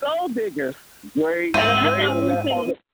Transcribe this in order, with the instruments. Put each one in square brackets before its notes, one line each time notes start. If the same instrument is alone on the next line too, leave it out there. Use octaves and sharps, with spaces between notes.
[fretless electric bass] G#2 [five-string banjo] C4 [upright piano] E5 [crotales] D#7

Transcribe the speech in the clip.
gold diggers. Gray, And that's Gray, how and that other,